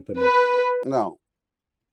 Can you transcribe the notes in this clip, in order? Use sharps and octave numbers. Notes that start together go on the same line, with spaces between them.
B4